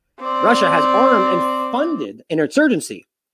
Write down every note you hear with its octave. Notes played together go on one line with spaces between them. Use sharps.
C4 D5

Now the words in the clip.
Russia has armed and funded an insurgency